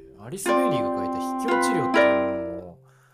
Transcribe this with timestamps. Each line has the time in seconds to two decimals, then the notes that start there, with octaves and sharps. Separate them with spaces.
0.46 C4 F4 D5
1.48 F4 B4
1.94 E4 A#4 D5